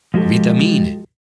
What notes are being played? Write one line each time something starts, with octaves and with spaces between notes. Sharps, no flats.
F3 G#3 F#4 G4 A4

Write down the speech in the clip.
vitamine,